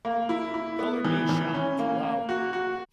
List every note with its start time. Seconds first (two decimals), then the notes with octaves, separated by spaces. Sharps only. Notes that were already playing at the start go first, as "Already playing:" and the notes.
0.05 A#3
0.29 E4
0.54 E4
0.79 B3
1.05 E3
1.29 E3
1.54 C#4
1.79 A#3
2.03 A#3
2.29 F#4
2.53 F#4